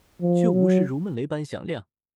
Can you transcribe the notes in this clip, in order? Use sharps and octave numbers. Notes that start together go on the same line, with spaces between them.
F3
F#3